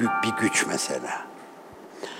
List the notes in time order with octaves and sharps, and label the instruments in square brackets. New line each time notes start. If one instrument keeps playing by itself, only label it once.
[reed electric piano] G5 A5 D6 F6